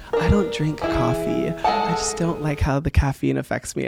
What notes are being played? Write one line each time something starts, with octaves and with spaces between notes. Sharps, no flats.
D4 A#4
E3 E4 G#4
G#3 F#4 A4 F#5 A5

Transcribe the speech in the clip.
I don't drink coffee. I just don't like how the caffeine affects me.